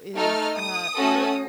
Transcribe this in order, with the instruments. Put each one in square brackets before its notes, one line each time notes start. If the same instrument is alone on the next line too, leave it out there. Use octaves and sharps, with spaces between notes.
[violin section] A3 D#4 A4 F6
D#6
A3 C#4 F#4 A4